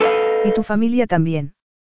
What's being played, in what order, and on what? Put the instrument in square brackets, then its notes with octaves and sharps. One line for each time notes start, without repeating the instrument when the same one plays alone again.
[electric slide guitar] A4 B4 C#5 D#5 F5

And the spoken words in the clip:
Y tu familia también.